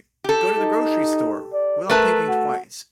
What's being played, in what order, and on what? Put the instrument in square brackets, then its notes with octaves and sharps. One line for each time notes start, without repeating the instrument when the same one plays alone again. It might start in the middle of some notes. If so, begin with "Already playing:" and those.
[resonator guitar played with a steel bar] G4 A4
[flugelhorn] D#4
D5
[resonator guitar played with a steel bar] A3 B4 A5 [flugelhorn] A#4
[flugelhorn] F#4